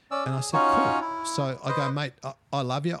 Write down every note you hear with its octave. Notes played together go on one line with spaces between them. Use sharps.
C#4 D5 E6
G#4
C#4 D#4 F4 F#4 C#5
E4
B4 C5 D#5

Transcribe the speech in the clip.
And I said, cool. So I go, mate, I, I love you.